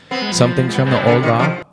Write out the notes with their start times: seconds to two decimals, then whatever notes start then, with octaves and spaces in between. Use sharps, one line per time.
0.11 B3 C4
0.22 G#3
0.32 F3
0.42 F3
0.70 G#2
0.75 G2 B3
0.86 G#2 C4
0.96 C3
1.07 D3
1.23 D#3
1.39 F3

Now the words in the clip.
some things from the old law